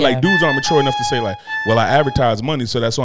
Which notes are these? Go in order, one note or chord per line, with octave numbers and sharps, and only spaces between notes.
A5
G#5
A5
G#5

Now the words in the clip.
like dudes aren't mature enough to say like, "Well, I advertise money, so that's why